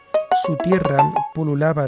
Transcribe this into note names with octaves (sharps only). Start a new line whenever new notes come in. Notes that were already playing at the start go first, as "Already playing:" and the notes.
D#5
F#5
C#5
E4
C#5
C#5
A5
G#5